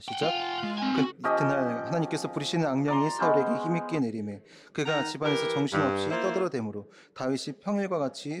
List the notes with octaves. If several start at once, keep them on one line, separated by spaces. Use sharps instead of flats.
F#5 G5
F4
G#3
C4 G#5
F#4
F3 C#4 G4 D#5
D5 A#5 C6
G#3 B3 C#4 C5
D#3 F#5 A#5
E3 G4 A#4
G2
A#3 E4 F4 C5